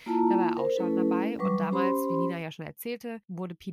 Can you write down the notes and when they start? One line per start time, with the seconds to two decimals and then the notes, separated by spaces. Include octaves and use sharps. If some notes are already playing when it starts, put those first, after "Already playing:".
0.06 A#3 E4 F4 A5 A#5
0.57 A#4 C5
0.76 A3 C#4 E4 A4 B4
1.39 F#3 G3 B4 C#6 D6
1.72 C#4 G4 C5 B5 C6